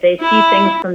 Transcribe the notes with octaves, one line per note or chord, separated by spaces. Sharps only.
E4